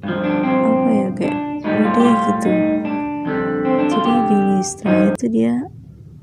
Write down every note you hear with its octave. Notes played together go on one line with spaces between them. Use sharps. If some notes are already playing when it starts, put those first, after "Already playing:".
G2 F3
D4
C4
D4
A2 G3 D#4
F4
G4
F4
D#4
D4
F2 D3 G3
C4
D4
F4
G4
G2 F3 D#4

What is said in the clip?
apa ya kayak udah deh gitu jadi di list terakhir tuh dia